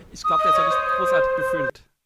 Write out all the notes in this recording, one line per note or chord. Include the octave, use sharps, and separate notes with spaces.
D#6
D#5
C#5
C5